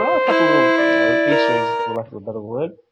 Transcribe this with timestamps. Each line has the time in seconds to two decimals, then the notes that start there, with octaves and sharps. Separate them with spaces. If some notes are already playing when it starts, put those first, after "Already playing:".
Already playing: C5
0.27 E4
0.78 D5
1.28 A#4